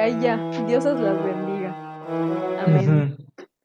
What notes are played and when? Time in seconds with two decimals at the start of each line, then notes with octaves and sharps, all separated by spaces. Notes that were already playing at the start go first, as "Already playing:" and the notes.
Already playing: E3
0.92 E3
1.20 D#3
2.05 E3
2.32 F#3